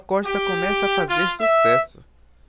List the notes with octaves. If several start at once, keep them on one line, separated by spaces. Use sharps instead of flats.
G4
F4
E5